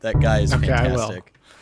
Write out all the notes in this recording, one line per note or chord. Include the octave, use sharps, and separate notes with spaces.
F1 D2 B2 D3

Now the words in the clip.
That guy is Okay, I will. fantastic.